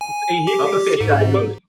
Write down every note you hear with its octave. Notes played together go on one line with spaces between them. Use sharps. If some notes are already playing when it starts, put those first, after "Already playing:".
G#5
G4
G#2